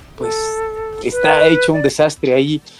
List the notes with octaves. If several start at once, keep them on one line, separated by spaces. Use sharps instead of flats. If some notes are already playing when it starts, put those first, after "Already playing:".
A4
B4
D5